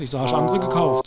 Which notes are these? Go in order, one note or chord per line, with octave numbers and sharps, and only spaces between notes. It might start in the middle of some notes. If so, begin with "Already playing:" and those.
B2
C3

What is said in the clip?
Ich so, hast du andere gekauft?